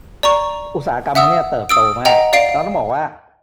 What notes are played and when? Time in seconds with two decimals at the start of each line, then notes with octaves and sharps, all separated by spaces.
0.23 D5 A#5 C#6
1.15 E5 F#5 D#6 E6
1.69 D#6 E6 D7
2.05 D#5 F#5 G5 A#5
2.33 D5 F5 C7 D7